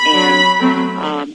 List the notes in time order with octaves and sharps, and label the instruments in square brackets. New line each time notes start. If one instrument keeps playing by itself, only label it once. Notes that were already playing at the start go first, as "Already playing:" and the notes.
Already playing: [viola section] B5
F#3 C4
F#3 A3 C4